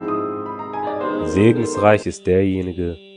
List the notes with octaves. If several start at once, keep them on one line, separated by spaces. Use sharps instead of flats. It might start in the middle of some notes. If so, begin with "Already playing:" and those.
Already playing: G#2 F3 G#3 C4 E4 E6
D#6
B5
A#5
G#5
D5
D#3 G#3 B3 C5
A#4
A4
A#4
C5